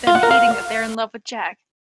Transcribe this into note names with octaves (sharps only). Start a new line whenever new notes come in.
F4
F#5
A#4
F5